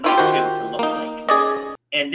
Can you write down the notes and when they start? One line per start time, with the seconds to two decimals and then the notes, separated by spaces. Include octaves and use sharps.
0.04 E4 F4 G4
0.18 D#3 F#4 C5
0.79 A#3 D#4
1.29 C#4 G#4 D5 D#5